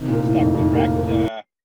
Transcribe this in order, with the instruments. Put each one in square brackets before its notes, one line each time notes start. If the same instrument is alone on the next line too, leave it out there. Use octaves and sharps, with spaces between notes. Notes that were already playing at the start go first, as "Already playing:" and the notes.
Already playing: [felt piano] C3 [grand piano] D#3
[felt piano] A#2
[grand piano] A#4
[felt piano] A2
[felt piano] F2 [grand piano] D#3
[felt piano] F2 [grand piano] D#3
[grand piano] A#3
A#4
[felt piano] A2